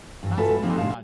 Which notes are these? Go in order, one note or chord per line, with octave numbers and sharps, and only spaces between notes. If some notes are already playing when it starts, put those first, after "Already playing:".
G2 E3
A3 C#4 F4 F#4 A4 B4
F3 A#3 C4 D#4
A2 D3 G#3 A#3 F5 A5